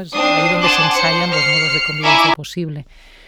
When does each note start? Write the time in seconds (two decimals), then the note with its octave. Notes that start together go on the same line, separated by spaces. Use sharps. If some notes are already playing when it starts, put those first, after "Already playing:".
0.14 C4 D4 D#6 C7
0.61 F#5 G#5 A5 C6 D6 F#6
0.95 C5 C#7
1.33 F6 C7 C#7
2.02 E4 E5 G#5 A#5 C#6 D6